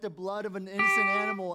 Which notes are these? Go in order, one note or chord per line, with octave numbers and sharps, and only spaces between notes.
G4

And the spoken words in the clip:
the blood of an innocent animal